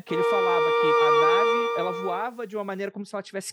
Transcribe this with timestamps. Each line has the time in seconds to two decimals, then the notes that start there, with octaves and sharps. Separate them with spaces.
0.11 A#4 D6